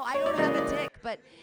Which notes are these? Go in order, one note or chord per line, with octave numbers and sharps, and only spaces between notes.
C#5
D5
C#3 E3 G3 A#3 D#5
D5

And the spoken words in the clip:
I don't have a dick, but